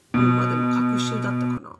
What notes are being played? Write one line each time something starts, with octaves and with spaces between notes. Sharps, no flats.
B2